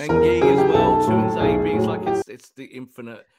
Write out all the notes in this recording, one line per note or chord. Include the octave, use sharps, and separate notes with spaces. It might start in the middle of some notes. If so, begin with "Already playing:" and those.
E2 A#4
C#3 F#3 G#4
G4
B1 A4
A2 F#3
B1 G#4
A2 F#3
G4